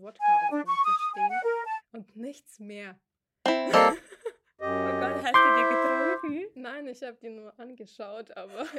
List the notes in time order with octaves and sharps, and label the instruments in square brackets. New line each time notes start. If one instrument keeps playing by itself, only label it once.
[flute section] G#5
D4
C#6
D#6
D#6
G#5
F#5
A#4
A5
[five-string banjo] C4 E4
[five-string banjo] G3 C4 D#5 [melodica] A#3 A4
[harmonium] F#2 G4 D#5
[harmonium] E4 C5 E5 [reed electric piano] C6 D6 G6